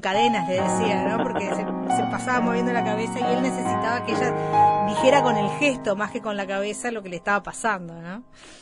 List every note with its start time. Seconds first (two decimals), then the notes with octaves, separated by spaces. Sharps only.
0.14 C3 G#5
0.58 F#3 C4 D#4
1.02 C3
1.45 F#3 C4 D#4
1.90 A#2 F#5
2.34 F#3 C4 D#4
2.77 A#2 F#5
3.21 F#3 C4 D#4 F#5
3.65 G#2 F#5
4.09 D#3 G#3
4.52 G#2 G#5
4.97 D#3 G#3 A#5
5.41 C3